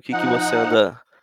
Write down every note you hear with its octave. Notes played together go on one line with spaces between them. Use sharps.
F3 D#4 F#5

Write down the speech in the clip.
que que você anda